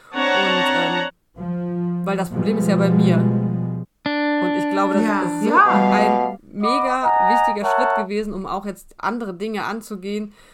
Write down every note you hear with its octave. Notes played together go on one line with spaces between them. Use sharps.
C4 D4 C#5 F#5 A5 A#5
F3
B2 F3 G3 G#3
D4
B2 G3 A3 F5
D#5 F#5 B5 D6
D#5 F#5 G#5 A#5
A#4 C#5 E5 F#5 A5